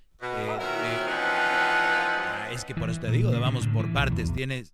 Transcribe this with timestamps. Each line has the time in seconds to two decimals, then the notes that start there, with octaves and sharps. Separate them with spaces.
0.22 B2
0.60 A#2 D#3 F#4 A#4 C#5 E5
1.07 E3 F3 C4 C#4 D#4 F#5
2.77 E3
3.08 A#2
3.32 C#3
3.46 D3
3.61 A2
3.79 E3
3.97 B1
4.11 E2